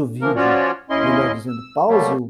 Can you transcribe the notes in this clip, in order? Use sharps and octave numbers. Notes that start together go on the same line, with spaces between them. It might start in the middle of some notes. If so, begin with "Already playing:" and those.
E3 F3 A#3 A#4
F3 C#4 F4 F#4 C#5 D5
D#2 C#4 E4 D#5 C6
E6
B2 F#3 G3 A3 A#3